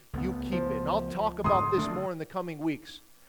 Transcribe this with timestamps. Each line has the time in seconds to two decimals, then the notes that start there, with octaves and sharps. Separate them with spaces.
0.13 C#2 A3 B3
0.52 F3
1.44 G#2 D3 G#3 C6 D#6
1.78 D3 A3 D4